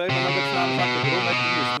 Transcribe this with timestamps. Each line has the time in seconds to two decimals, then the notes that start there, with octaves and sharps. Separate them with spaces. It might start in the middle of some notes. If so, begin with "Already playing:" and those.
0.10 C3
0.28 C#3
0.53 C3
0.79 B2
1.04 C3
1.13 B2
1.22 A#2
1.32 B2